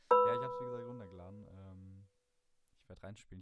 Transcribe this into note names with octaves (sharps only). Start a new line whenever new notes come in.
B4 B5 E6